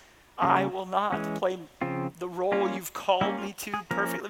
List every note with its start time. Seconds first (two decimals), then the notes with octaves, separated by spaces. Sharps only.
0.42 C#3 G3 A#3 C#4
1.12 E3 G#3 C#4
1.81 C#3 F3 C4 F4
2.52 G3 A#3 C#4 F4
3.21 G3 A#3 C#4 E4
3.38 F4
3.74 G#4
3.91 F3 A#3 C#4 A#4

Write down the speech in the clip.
I will not play the role you've called me to perfectly.